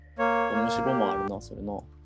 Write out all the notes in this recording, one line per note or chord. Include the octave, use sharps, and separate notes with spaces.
A#3 C#5
A#3
G4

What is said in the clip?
面白もあるな、それな。